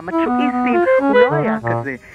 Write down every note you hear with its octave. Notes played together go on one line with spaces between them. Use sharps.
E4
B3
B3
F4
C5
C#4
B4
D3
A3
A#2